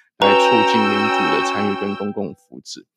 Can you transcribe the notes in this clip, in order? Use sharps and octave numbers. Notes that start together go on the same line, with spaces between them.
C#4 F#4 B4 G5 A#5 E6